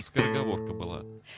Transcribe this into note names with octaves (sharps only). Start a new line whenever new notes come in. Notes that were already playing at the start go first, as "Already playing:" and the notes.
A2